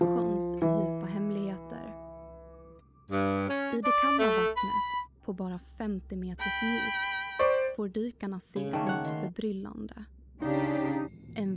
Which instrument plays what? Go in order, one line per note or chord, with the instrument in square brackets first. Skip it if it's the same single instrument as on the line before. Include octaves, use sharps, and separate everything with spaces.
[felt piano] F3
E3
[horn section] G2
C#4
D5
A3
B5
[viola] G5 B5
[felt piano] C5 D5 C#6
[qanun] C#3
[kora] D#3 A3 A#3
C#5 F#5
[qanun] D#3 C6
[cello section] C#3 D4 G4 [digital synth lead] D#4